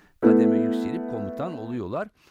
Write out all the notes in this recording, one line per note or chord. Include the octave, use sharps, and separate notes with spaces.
A3 B3 E4